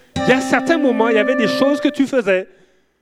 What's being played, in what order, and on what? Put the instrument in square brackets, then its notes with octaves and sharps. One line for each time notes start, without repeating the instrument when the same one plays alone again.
[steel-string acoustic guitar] C4 [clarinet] D5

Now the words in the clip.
y a certains moments, il y avait des choses que tu faisais